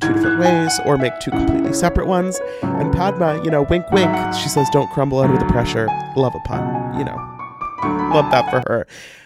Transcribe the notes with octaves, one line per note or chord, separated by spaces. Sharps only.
G#2 E3 G#6
F#6
G#5
F#5
E5
C#2 C#3 E3 F#5
E5
C#5
C#5
B4
C#5
C#5
B4
C#2 C#3 F#3 C#5
A4
B4
B4
D5
E5
E5
G#2 F#3 F#5
E5
F#5
A5
D2 D3 F#3
G#5
A5
C#2 B2 F#3 F#5
A5
G#5
A5
D6
C#6
D6
B5
D2 D3 F#3 C#6
B5
G#5
A5
G#5
F#5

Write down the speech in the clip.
two different ways or make two completely separate ones. And padma you know wink wink she says don't crumble under the pressure. Love a pun you know. Love that for her.